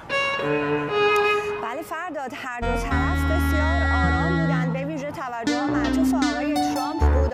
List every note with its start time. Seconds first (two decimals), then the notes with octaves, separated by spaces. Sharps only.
0.11 C#5
0.42 D3
0.91 G#4
2.62 F1 A#3
2.91 D#2 C#4
4.03 E3
5.47 D4
5.68 B1
5.84 C4
6.22 D4
6.56 F#5
6.76 A5
7.01 D2